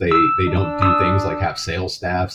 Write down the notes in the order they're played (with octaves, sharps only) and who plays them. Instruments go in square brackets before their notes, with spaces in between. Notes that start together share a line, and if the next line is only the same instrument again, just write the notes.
[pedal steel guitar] E6
[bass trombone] D4
[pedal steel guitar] D#6 E6